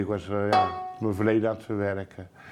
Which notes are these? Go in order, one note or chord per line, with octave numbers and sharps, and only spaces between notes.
F#4